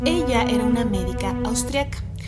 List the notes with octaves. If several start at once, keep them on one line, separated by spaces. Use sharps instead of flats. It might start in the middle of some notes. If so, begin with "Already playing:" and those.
Already playing: B3
B3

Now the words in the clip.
Ella era una médica austriaca.